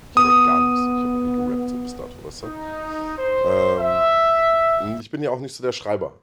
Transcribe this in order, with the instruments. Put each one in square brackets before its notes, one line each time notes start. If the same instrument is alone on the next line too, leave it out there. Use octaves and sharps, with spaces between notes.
[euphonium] B3 [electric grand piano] D#6
[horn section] D#4
C5
E5